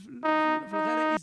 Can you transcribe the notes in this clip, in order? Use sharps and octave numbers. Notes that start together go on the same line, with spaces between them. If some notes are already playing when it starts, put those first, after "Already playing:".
D#4
D#4